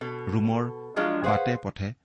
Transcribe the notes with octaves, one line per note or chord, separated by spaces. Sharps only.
B2 A4
F3 F#3 G#3 D4 F4
G#4 B4 C5 F5 F#5